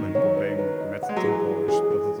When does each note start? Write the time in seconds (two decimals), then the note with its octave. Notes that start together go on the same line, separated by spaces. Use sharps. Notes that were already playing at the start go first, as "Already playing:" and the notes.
Already playing: D#3 F#3
0.15 C#5
0.37 B4
0.59 B4
0.81 D#5
1.03 F#5
1.09 G#3
1.17 F#3
1.24 E3 G#4
1.46 G#4
1.68 G#4
1.91 G#4